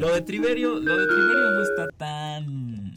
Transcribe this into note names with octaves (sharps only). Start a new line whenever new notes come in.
D#4
D#4
D#4
A#4 G6
F#6
F4 F6
F#6
C#5
G#4